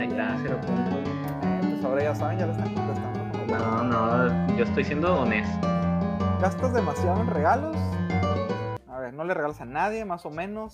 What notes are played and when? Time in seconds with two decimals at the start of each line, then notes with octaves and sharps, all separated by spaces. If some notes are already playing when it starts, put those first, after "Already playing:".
Already playing: B3
0.10 A3
0.29 D3
0.48 D2 A3
0.62 F#3 A3
0.76 B3
0.86 A3 C#4
1.05 D3 C#4
1.24 D2
1.43 F#3
1.62 G#3 D4
1.81 G#3
2.00 A2
2.19 A2
2.39 G#3
2.58 G#3
2.65 G#4
2.76 A2 F#4
2.96 A2
3.15 G#3
3.34 G#3 G#4
3.49 A2 A4
3.59 D5
3.62 F5
3.72 A2
3.78 D5
3.91 F2 D5
4.10 F3
4.29 F2
4.48 G#3
4.67 F2
4.86 F3
5.06 F2 F5
5.25 G#3
5.44 F2
5.63 F3 D5
5.82 F2
6.01 G#3
6.20 F#2 D5
6.40 F3
6.58 F#2
6.77 A3 B4
6.97 F#2
7.16 F3
7.35 F#2
7.54 A3
7.73 F#2
7.92 F3
8.10 F#2 F5
8.23 D5
8.31 A3
8.36 C#5
8.49 A2 B4